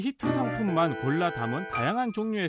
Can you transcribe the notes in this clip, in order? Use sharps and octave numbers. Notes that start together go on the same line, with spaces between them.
B2 D4 D#4
D5 F5
E4 A4 B4 G5
D#6 D7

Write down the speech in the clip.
히트 상품만 골라 담은 다양한 종류의